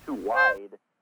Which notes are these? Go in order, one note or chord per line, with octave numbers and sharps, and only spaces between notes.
C5